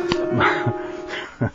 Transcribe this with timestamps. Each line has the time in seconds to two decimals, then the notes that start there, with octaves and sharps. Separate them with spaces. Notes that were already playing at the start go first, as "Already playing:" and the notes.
Already playing: F4 F#4
0.15 D#4
0.30 F#4
0.44 G#4